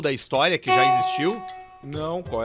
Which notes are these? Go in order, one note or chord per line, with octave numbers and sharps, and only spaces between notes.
F#4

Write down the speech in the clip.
da história que já existiu? Não, qual